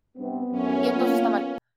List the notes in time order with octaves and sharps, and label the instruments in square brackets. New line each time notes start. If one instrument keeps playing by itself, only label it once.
[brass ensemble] G2 C3 C4 [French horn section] B3
[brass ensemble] F#2 A2 [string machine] C#4
[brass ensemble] A#3 F4